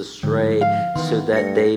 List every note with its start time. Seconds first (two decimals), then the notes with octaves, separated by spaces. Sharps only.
0.23 G#2 D3 F3
0.61 F5
0.96 D#3 E3 B3 C6
1.33 G2 A3 A#6 C#7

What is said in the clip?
astray so that they